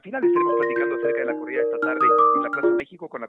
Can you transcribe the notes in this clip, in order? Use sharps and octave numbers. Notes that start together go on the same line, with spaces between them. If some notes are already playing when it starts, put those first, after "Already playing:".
F4
C6
A#4 D5
A#6
F4 G6
A#4 D5
D#4
A#4 D5
D#4 F6
D#6
A#4 D5
D6
D4
F6
F4 G#4 D5